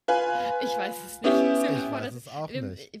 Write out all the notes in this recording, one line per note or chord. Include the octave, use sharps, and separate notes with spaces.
F4 B4 G#5
B3 C#4 E4 G4